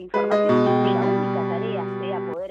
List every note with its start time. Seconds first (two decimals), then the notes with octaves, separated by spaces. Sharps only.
0.14 G#3 B4
0.31 G#3 D#5
0.49 B2
0.66 B2 G5
0.84 G3
1.02 G3